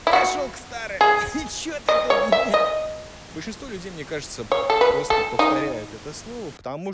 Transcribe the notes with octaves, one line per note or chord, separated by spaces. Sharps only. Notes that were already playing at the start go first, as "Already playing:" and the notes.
E4
F#4
G#4
D#5
C#5
E5
D#5
C#5
A4
B4
A4
D#4